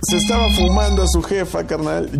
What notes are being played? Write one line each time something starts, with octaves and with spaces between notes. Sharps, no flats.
G#3 G#5
C2
F5
C2 F#5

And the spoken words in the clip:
Se estaba fumando a su jefa, carnal.